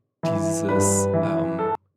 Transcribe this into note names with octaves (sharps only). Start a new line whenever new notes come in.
E3
G2 B4
E3
A4